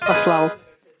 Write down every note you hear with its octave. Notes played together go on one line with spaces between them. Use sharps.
F4 G#4 B4 D#5